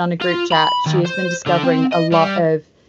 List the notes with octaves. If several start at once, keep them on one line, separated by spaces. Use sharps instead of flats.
F4
B5
D#2
C5
D3
C4
D#5
G3